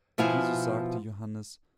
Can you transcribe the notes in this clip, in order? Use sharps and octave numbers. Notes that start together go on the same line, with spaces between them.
B2 F3 E4 F5 G#5